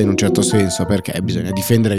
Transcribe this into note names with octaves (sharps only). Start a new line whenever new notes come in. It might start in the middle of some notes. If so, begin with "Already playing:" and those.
C#4 D#4 F4 F#4 A#4
E3 F#3 B3 C4 F4 F#4
E5 F5 A5 F#6
A#4
A#2 E3 F#3 G3 A3
D5 A#5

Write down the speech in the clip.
in un certo senso perché bisogna difendere